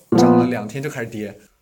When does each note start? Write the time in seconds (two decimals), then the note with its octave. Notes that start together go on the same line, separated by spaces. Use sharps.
0.12 A#2
0.15 F3
0.18 B3